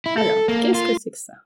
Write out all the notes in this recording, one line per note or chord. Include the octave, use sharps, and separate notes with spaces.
E4
A4
A#3
F4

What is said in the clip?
Alors, qu'est-ce que c'est que ça?